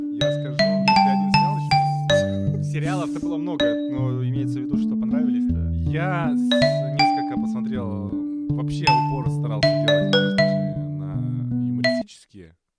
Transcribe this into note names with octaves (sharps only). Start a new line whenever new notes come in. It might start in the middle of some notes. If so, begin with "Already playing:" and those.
Already playing: D4
D3 D5
G3 E5
A5
G3 G5
D3 A5
D3 G5
G2 D5
D3
D4
D4
D4 D5
B2
D4
A3
B3
E2
D3
B3
D5
D3 E5
D4 G5
A3
G2
D4
D3
D3 A5
D3
D3 E5
D5
G3
B4
D3 E5
D3
B2
B3
E5